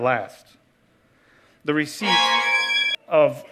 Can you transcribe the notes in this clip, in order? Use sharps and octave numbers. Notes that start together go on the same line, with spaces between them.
A#3 C5 G#5 C#6 G#6 B6
G#6 D7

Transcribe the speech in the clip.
last. The receipt of